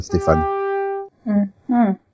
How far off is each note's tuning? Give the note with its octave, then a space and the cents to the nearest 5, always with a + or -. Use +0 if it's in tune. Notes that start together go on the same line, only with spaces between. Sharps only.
G4 +10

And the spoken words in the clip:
Stéphane. Hum, hum.